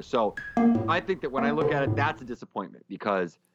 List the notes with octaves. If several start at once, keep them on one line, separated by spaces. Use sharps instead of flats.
G#6
A#3
A2
A#3
D3
A2